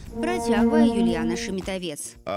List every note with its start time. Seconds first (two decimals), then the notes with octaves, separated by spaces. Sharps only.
0.15 A#3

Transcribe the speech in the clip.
працягвае Юліяна шемітавец